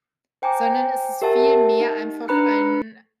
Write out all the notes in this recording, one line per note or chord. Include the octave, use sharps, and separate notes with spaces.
C5 G5 G#5 A#5 D6
G4 A#4 E5 F#5 A5
D#4
D4 B4 A#5 B5 F#6 C#7